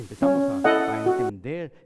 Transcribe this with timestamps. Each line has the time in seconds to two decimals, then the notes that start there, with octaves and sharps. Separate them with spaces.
0.22 C#4
0.64 E4 A4 D#5 F#5
1.06 F#4